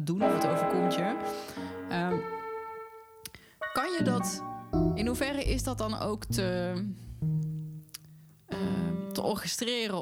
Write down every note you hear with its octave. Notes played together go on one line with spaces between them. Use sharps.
A#2 G#3 C4 D4 E4
F#2
A4
D#5 C#6 F#6 A#6
A#2 F#3 G3 D4
G5 C#6
G1 E2 D#4 F4 F#4 E5
G#1
A#2
D#3
G3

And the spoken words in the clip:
doen of het overkomt je. Ehm, kan je dat... In hoeverre is dat dan ook te, eh, te orchestreren